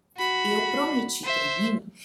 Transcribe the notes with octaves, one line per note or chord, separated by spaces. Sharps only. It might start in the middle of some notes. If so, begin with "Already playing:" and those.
F#4 B5
C5 E5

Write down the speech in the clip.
eu prometi para mim